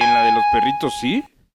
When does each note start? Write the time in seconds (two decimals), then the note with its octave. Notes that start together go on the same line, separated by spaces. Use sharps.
0.01 G#5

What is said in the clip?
en la de los perritos sí?